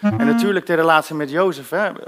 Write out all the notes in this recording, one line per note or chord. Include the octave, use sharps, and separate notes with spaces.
G#3
A2
A#3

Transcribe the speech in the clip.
En natuurlijk de relatie met Jozef, hè,